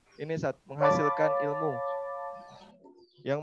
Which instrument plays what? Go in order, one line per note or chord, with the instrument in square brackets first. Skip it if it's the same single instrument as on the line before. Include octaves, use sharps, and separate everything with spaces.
[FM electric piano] C#5 F5 A5 B5 D6 A6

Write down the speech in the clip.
ini saat menghasilkan ilmu yang